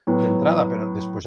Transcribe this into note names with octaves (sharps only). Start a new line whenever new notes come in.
A2 F#3 B3